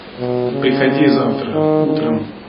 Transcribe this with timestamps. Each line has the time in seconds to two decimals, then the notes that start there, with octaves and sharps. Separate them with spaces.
0.19 B2
0.53 C#3
1.53 D#3
1.86 D#3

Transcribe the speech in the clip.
Приходи завтра утром